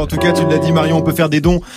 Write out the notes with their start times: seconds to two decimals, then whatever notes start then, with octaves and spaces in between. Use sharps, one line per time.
0.17 F#2 F3 E4 F#4 G4 C#5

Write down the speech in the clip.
En tout cas, tu l'as dit Marion, on peut faire des dons